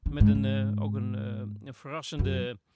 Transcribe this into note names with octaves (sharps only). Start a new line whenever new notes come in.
D3
G#2
G#2
F#2